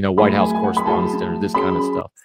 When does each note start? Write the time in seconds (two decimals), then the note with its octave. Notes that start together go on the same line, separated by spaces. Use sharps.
0.18 F#3 A3 E4 G#4 B5
0.41 G#5
0.54 G#5
0.64 F#5
0.77 B5
0.86 F#3 A3 E4 G#4 A5
1.54 F#3 C#4 G#4 B5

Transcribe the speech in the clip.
know, White House Correspondents' Dinner, this kind of stuff